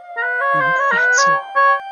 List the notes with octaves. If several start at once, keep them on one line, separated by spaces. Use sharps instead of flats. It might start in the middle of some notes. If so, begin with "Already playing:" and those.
A#4
B4
C#5
C5
C#5
A#4
B4
C#5
C#5